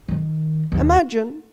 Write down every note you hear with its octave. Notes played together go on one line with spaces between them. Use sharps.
D#3
D#2